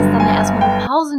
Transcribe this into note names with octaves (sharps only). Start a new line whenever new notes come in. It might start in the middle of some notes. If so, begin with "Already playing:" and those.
Already playing: G1 G2 D3 F#3
G#5
G5